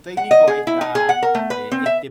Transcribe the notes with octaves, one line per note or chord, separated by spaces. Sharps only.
F#5
D#5
G#4
E4
D#4
G#4
F#5
A#4
A3
B4
C4
E5